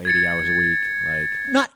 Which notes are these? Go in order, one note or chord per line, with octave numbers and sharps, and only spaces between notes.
G#6 A6 C#7